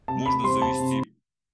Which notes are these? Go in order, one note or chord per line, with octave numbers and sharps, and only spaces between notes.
C3 A5
B5
G3 C4 C6
A5
C3